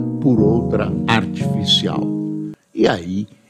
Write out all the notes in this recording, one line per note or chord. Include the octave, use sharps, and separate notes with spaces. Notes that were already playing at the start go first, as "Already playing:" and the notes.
Already playing: B2 A#3 D#4
E2 C#3 F#3
F#2 D#3 A#3
F#2 C#3 G#3
D#3 G#3 D#4